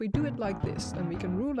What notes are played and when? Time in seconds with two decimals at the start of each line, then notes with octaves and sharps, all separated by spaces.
0.14 A#2 C#3 A#3 C4
0.44 A1
0.63 G#2 D3 E3 G#3
0.76 F2 G#2 B3
0.97 D3 D#3 A#3 C#4
1.13 A1 D2 G2 D4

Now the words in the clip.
we do it like this, then we can rule